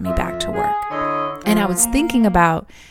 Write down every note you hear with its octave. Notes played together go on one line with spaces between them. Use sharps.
F2 F4 E5
G#4
D3 E4 C#5 D#5
F3
A#3